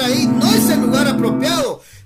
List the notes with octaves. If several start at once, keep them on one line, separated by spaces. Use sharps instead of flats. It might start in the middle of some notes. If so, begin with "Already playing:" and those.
Already playing: B2 D3
A2 C3
A2 C3
D3
E3
B2 D3
C3 E3
C3 E3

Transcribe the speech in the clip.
ahí. No es el lugar apropiado.